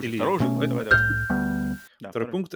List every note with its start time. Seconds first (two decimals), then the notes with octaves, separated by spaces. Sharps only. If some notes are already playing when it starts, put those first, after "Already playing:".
0.40 B2 A3 C#4
0.91 C2 A2 F6 G6
1.29 D2 G3 B3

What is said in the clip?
Второй уже, давай, давай. второй, пункт.